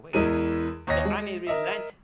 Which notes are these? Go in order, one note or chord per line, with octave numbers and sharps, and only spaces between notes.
E2 E3 G#3 A#4 D#7
D#2 C#5 D#5 A#6
G#3
A#4 D#5 E5